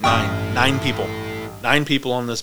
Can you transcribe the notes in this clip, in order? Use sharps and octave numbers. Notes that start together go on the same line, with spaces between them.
A1 G2 A3 E4 G5 C#6 D#6 F6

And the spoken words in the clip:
nine. Nine people. Nine people on this